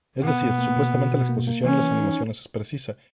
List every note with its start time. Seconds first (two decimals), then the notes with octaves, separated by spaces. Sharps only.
0.23 B2 B3
0.41 B2
0.59 A#3
0.76 B2
0.94 B2
1.11 B2
1.29 A#3
1.47 A#3
1.64 E3 C#4
1.82 E3
2.00 D#4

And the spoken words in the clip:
Es decir, supuestamente la exposición en las animaciones es precisa